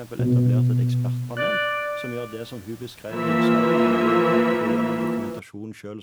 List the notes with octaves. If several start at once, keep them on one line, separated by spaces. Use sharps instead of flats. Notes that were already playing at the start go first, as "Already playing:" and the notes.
B2
D5 F#6
E3 F3 A#3 E5